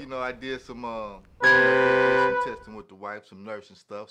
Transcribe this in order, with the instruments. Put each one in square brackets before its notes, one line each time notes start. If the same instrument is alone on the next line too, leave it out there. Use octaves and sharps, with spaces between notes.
[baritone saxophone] C3 [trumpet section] B4 [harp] G#6